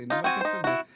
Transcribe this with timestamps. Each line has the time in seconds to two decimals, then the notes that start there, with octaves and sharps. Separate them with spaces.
0.10 D#4 F4
0.24 C4 F#4 G#5
0.41 D#4 C5
0.64 E4 F#4